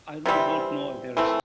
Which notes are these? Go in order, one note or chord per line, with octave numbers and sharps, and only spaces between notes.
C3 E3 G3 C4
E3 A3 C4